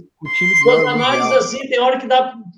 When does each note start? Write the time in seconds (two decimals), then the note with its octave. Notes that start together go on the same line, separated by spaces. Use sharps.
0.27 C6
0.98 D6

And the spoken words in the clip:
com o time que Suas análises assim, tem hora que dá